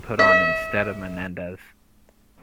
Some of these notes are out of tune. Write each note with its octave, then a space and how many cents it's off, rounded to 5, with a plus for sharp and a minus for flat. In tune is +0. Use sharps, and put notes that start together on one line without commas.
E5 -35